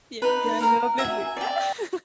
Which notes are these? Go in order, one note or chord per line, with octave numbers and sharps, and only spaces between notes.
D#4 B4
A#4 F5 A#5
F#4 E5 G#5
D5 G5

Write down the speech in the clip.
yeah. Flitwick.